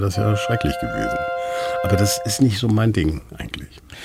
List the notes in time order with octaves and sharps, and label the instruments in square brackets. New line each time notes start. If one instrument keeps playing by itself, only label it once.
[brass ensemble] C5 F5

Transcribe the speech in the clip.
das ja schrecklich gewesen. Aber das ist nicht so mein Ding eigentlich.